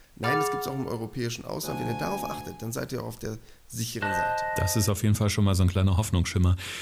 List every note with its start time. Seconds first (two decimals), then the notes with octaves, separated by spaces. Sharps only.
0.24 G#4 F#5 B5 D6 F6 A6
1.63 D2 G#5
4.02 C5 D#5 A5 F#6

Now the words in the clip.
Nein, das gibt es auch im europäischen Ausland. Wenn ihr darauf achtet, dann seid ihr auch auf der sicheren Seite. Das ist auf jeden Fall schon mal so ein kleiner Hoffnungsschimmer.